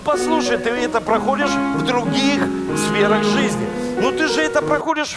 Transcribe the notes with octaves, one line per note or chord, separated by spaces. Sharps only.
B3 F#4
C#5
D#4
G#3
C#4 F4
D#3
G#3 C#4
F#3
D#3 G#3
A#3
F3
B3
F#4
A#4
D#3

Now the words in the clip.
послушай, ты это проходишь в других сферах жизни. Ну ты же это проходишь